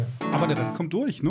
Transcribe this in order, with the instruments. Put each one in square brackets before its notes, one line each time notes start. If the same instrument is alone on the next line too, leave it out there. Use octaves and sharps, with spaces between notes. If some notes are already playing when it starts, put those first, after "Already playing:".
[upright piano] E3 A3 D4 [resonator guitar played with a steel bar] F#3
[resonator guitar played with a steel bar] C#3
B2
A2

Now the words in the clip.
Aber, aber, der Rest kommt durch, ne?